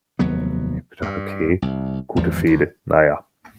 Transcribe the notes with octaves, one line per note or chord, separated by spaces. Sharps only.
F1 D#2 F#3 B3
G2
C2
G#1 E2 F3
D2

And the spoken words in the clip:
Ich habe gedacht, okay, gute Fehde, naja.